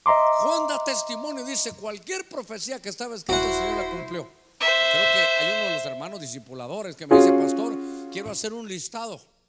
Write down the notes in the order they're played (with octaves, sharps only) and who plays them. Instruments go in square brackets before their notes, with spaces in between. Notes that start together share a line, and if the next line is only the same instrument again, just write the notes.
[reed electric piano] D#5 E5 A#5 C6 D6
[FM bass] D#1 [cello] E4 C5 [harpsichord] F#4 F#5
[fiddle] C5 E5
[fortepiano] C#4 F4 F#4 G#4